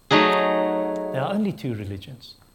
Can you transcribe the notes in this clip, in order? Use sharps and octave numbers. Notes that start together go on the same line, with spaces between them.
F#3 A3 D#4 F#4 G#4